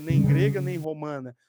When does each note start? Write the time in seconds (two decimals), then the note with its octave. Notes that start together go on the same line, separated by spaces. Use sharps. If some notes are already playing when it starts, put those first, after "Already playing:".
0.10 C#3
0.17 G3
0.24 C#3